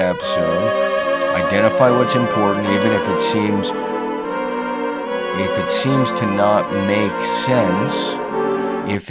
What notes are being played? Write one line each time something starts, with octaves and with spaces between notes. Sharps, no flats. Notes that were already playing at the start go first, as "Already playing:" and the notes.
Already playing: B4
G3 C4 C#5 D#5
F3 A#3 C#4
D3 F3 G#3 C5 D5
E3 G3 A#3 D4 B4 C#5
A#4 C5
E3 G#3 B3 D4 A4 B4
F#3 B3 D4 A#4 C5
F#3 A3 C4 B4 C#5
F3 A3 C4 C5 D5
F3 A#3 D4 B4 C#5
A#4 C5
D3 F3 G#3 B3 D4
D3 F#3 A#3 C#4 G4 A4